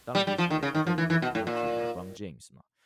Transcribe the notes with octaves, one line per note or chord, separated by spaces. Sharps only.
G3
G3
F3
D#3
C#3
D#3
F3
E3
E3
B2
A2
A#2